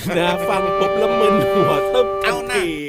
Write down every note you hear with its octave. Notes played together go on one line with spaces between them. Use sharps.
G4 D5